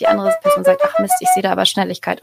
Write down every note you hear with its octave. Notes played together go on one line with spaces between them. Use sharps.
E5
E5
D5
C#5
D5
E5
F#5
F#5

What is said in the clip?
Die andere Person sagt, ach Mist, ich sehe da aber Schnelligkeit.